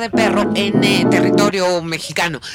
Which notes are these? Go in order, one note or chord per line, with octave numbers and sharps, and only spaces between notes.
G#2 G#3 B3 F4
A2 E3 A3 E4
D2 C3 F3 B3 D4
B2 G#3 D4 F4 A4
F3 A3 D4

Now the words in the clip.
de perro en eh, territorio mexicano?